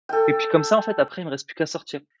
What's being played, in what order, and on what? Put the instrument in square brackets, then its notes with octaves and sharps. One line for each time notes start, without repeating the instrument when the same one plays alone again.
[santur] A4 G5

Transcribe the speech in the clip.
Et puis comme ça, en fait, après, il me reste plus qu'à sortir.